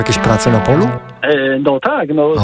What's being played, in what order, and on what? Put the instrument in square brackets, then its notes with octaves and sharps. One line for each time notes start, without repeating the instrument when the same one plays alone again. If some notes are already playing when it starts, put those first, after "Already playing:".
Already playing: [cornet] A3
[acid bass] G3
F#3
C3
B2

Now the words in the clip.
jakieś prace na polu? E, No tak, no O.